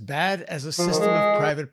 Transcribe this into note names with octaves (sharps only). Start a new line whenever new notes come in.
F3
D#3
G#3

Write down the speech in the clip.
bad as a system of private